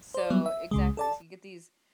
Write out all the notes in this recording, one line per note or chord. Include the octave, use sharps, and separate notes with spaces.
C5 D5
F#3 G3 B3
E5
C#2 C#3 G#3
A4 D5 A5